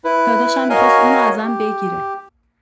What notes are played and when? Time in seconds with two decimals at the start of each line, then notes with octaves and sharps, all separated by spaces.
0.04 E4 B4
0.70 F#4 A#4 C#5 D#5 F5 G#5
1.43 G4